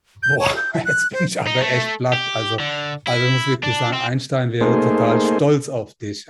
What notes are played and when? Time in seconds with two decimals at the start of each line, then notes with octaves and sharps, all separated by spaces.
0.23 G6
0.39 C#5
0.56 G6
0.73 E5
0.85 F#6
1.13 C5
1.47 D#4
1.62 A3
2.13 G4
2.59 D3
3.07 E4
3.63 D4
3.93 C4
4.61 A3 A#3 D#4 G#4 C5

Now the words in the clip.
Boah, jetzt bin ich aber echt platt. Also, also ich muss wirklich sagen, Einstein wäre total stolz auf dich.